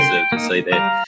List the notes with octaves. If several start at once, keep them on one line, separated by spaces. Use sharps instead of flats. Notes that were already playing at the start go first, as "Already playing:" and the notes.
Already playing: G5 C6
A#3 D#4
G3 F5 A#5